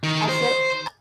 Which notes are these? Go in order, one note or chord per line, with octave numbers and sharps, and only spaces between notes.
D#3
C5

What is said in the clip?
hacer